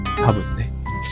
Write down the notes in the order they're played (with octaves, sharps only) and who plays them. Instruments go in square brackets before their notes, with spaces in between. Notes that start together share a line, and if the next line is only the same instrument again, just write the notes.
[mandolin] B3
G#4
C4